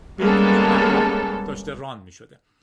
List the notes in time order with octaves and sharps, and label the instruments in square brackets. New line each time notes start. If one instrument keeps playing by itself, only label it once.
[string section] G3 G#3 A#3 B3 C#4 A4